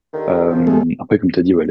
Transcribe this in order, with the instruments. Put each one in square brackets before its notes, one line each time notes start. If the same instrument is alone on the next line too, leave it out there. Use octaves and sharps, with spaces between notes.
[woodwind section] D#2 D3 D#3
F#2 F3
[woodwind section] D#2 [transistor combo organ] G#3 A3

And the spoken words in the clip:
après, comme tu as dit,